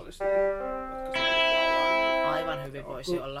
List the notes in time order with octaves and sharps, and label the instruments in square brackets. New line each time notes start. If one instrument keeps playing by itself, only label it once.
[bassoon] G3
C4
[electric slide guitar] E4